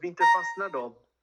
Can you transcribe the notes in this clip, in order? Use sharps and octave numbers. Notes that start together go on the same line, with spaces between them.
A#5